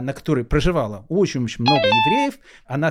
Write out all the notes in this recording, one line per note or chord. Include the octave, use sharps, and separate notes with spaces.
G#5
E5
C5
A5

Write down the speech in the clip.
на которой проживало очень-очень много евреев, она